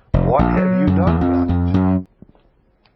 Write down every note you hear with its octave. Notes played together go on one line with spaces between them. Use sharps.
F1
A#1
F#3
F#2
E2
F2
F2
F#2